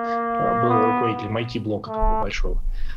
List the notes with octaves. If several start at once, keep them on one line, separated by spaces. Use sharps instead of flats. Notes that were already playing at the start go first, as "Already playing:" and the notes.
Already playing: A#3
B3
A3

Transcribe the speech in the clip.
э, был руководителем IT-блока такого большого.